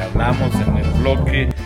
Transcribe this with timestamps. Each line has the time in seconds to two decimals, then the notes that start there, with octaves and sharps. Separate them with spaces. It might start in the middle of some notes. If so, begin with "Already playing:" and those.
0.15 G#1 G2 D3 D#3
0.28 D3 F3
0.41 D#3 G3
0.54 G3 B3
0.66 F1 D#2 D3 G#3
0.88 F3
0.92 D#3 G3
1.18 C2 B2 D3 F3